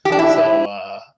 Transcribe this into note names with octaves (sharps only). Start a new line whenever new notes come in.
G4
D4
E4